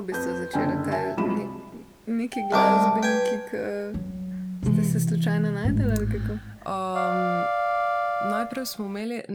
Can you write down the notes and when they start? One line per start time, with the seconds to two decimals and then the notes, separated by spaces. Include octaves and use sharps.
0.12 F2 B4 G6
0.53 F#1 D3 D4 G5 G#5
0.92 E5 G#5 A5
1.18 C2 F3 F#3 G#3 B5 E7
2.33 G5
2.52 C2 D#3 A5 D6
3.03 B4 G5 G#5
3.94 F#3
4.63 C3 E3
5.64 G#1 A2
6.95 D5 F5